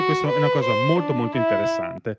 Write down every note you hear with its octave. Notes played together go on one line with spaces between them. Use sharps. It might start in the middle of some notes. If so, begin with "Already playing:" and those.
Already playing: F#4
B4
C5
D4
E4